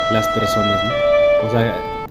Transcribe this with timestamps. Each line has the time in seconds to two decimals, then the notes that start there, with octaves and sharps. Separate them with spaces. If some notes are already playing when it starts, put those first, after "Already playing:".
Already playing: E5
0.43 E5
0.92 D5
1.42 A4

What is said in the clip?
las personas, ¿no? O sea,